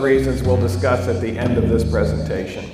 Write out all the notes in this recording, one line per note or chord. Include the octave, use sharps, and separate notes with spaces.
C2
F#2
G#1 D#2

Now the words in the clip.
reasons we'll discuss at the end of this presentation.